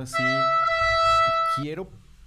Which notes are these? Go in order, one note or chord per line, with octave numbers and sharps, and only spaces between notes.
E5
E5